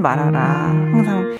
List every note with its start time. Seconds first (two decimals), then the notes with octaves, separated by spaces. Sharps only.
0.09 D#3
0.33 F4
0.57 D#3
0.82 F4
1.06 A#3